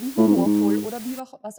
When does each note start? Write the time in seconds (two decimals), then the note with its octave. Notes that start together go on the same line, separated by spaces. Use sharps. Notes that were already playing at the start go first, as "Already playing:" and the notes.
0.18 A2
0.27 G#2
0.36 F2
0.45 G#2